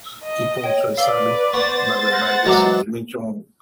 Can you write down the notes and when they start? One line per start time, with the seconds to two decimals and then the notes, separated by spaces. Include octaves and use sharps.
0.24 D#5
0.64 C#5 G5
0.97 B4 D5 F5 E6 G7
1.53 B3 C5 C#6 A6
2.12 F#5 F6 G6 A#6
2.46 E3 F#3 G#3 D#5 A#5 D6